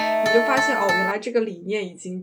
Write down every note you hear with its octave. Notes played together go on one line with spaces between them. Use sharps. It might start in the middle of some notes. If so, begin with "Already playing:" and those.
Already playing: A3 D#4
A4
A4
A4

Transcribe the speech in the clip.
你就发现哦，原来这个理念已经。